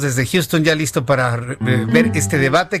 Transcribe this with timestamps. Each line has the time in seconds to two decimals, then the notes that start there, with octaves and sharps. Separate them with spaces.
1.61 A2
1.88 A3 A#3
2.04 G2
2.34 F3